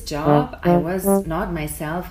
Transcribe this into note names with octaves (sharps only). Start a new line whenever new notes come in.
D3
F3
G3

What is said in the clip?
job I was not myself